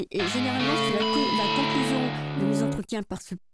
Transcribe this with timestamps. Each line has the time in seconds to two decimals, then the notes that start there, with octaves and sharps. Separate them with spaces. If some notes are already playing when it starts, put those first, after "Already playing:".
0.19 G#2
0.60 C#3 A3
1.00 D2 B5
1.36 A2
2.35 C#4